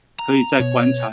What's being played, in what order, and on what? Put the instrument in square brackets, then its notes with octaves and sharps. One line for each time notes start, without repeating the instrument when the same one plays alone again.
[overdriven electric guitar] A#5
[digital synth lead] B2 [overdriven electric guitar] C#5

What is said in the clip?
可以再观察。